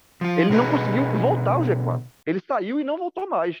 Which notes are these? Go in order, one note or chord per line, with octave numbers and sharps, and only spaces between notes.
F3 F4
B2 D3 D#4 G#4 B4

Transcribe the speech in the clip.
ele não conseguiu voltar ao G4. Ele saiu e não voltou mais.